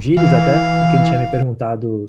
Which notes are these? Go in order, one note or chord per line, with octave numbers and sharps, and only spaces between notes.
E3 F5